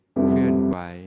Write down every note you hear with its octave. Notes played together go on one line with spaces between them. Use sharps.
F2 C3 G3 B3 E4